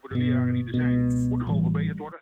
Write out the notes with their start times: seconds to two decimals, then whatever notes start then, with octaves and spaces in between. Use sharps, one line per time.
0.11 G1 B2
0.74 C#2 B2
1.47 A1 A2 E3 G3